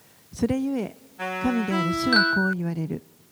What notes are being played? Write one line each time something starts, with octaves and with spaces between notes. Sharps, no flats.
F#3
E4
F#6 G6